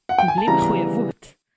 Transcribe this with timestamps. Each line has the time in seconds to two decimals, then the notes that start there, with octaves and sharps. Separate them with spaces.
0.09 F#5
0.18 G5
0.28 G#5
0.38 A5
0.47 C#3 E3 G3 B3 A#5